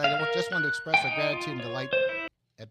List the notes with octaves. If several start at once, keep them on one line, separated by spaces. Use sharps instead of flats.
F5
A#4
F#6
G5
D#4
F4
C#5
C5
E4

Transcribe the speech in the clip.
I just wanted to express our gratitude and delight at